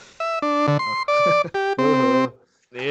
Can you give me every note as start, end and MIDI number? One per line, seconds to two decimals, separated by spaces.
0.20 0.39 76
0.42 0.66 62
0.68 0.78 50
0.79 1.03 84
1.08 1.42 74
1.54 1.73 67
1.79 2.25 60